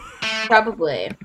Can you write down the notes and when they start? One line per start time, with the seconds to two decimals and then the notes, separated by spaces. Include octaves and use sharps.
0.23 A3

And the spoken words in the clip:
Probably.